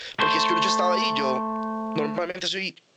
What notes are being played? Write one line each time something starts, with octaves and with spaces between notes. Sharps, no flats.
A3 C5